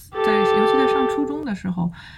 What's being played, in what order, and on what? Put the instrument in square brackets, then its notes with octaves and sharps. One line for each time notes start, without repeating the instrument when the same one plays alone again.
[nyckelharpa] G4 A4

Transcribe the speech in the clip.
在尤其在上初中的时候，